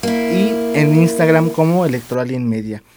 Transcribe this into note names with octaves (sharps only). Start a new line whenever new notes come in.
A#3 E4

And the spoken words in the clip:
y en Instagram como Electro Alien Media.